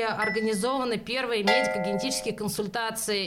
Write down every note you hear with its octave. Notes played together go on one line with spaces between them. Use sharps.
B6
C5 D#5 F#5 A5 B6 C7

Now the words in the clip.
организованы первые медико-генетические консультации.